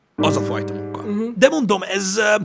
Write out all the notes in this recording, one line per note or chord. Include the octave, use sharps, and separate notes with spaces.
G#2 G3 G4